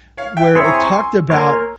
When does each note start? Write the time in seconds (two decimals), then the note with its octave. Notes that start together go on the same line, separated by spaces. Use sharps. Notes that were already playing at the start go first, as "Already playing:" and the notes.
0.17 C#5 F5
0.37 E5 G5
0.55 C4 E4 G#4 C#5 C6 E6
0.64 A#5 C#6
0.74 G#5 C6
0.83 A#5 C#6
0.92 G#5 C6
1.30 A#3 F4 A#4 C#5 G#5 C6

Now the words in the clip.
where it talked about